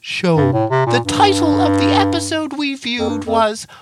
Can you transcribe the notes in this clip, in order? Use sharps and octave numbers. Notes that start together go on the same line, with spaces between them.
G2
A2
C3
A#2
G2
F2
G2
F2